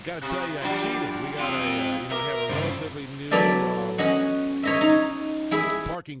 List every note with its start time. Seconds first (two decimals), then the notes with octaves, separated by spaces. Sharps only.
0.22 C3 F#6
0.61 E3 F#3 G3 D4 F4
1.40 C4 F4 C6 D#6 E6
2.11 A#4 E5 D6
2.49 G2 C#3 D4 E4 F4 C5
3.31 F#3 B3 E4 A4 D5 E5
3.98 C#4 D#5 F#5
4.63 C#5 D#5 E5
4.81 D#4
5.51 E4 G#4 E5